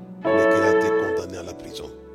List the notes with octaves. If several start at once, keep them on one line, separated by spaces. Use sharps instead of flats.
E4 A4 C#5